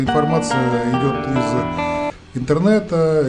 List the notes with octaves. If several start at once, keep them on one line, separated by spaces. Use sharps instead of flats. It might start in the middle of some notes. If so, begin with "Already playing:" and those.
A#3 F#5
D4
A#3 A#4
A#3
E2 G4
D3
D4 E4
E2
D4